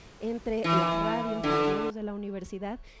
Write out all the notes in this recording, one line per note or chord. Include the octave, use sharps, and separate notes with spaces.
E3
D3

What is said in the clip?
entre la radio, entre los medios de la universidad